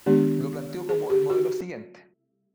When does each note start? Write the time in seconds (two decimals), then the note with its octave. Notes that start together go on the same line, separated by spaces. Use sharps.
0.06 D#3 G#3 B3 D4 G4
0.89 G#4
1.10 G4
1.30 F#4